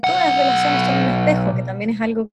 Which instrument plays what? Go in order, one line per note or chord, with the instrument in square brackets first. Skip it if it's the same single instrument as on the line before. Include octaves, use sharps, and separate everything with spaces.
[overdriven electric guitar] B1 F#5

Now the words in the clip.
todas las relaciones son un espejo, que también es algo